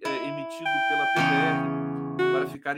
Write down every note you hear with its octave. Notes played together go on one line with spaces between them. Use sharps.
E4
G5
E2 C#3 C#4
F#4